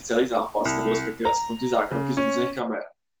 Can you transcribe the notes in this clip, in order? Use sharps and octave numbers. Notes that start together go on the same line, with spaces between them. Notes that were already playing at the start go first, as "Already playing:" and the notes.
C2
A#5
C#3
C#4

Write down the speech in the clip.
celý zápas, nebo respektive aspoň ty zákroky z různých kamer